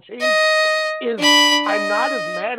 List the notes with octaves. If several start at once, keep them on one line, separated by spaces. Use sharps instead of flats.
D#5
D4 B5
D#5